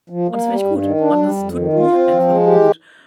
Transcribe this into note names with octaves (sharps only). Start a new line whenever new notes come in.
F3
A#3
G3
G2
D#3
D4
G3
F2
D#3
F4
C4
F3
G#3
G4